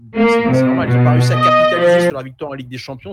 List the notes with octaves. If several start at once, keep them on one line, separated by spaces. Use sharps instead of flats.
A#3
C3
B2
D#5
F3